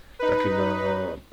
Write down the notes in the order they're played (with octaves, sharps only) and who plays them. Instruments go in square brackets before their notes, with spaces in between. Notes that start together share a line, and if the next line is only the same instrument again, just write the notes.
[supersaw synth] D#4 B4